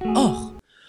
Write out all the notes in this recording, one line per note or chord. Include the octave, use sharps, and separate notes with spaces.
A3 F#4 G#4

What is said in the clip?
Or,